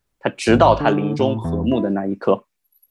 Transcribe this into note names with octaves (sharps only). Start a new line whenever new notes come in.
G#1
D3
A2
E2
E4